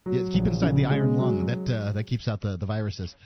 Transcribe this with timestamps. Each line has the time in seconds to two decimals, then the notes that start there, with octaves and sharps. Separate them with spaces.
0.06 F#3
0.34 A#1
0.62 C#3
0.91 G#3
1.19 F#3